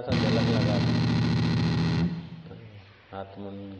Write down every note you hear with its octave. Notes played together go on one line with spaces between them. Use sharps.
E2 A#2